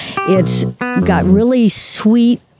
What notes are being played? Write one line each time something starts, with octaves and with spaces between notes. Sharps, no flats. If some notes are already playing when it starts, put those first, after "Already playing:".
G4
B1
B3
F2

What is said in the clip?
It's got really sweet